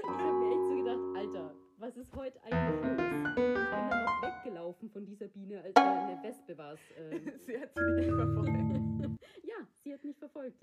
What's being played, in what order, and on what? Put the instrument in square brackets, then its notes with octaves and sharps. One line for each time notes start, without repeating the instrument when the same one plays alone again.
[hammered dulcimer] F#2 B5
[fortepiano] E2
D#3
C3
F4
D3
F#6
B3
G4
G#3
F5
C6
F#5
[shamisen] C#4 F#5 G#5
[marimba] F2 E4 D5 F6 G#6
A2 D3 D#6
D#3 A3